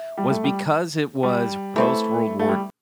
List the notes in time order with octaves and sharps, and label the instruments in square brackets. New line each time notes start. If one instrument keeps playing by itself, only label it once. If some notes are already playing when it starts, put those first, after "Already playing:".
Already playing: [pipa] E5
[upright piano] G3
A3
G3
G3
[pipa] E3 C4 E4 [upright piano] A3
[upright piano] A3
G3